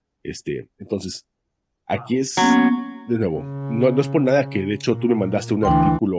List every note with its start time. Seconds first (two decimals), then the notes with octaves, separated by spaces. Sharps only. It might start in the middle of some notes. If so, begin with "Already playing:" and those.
2.37 F#3 A#3 B3 C#4
3.34 C#3
4.89 A#2
5.63 D2 E3 D4 G5 C6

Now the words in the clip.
Este, entonces, aquí es, de nuevo, no, no es por nada que de hecho tú me mandaste un artículo,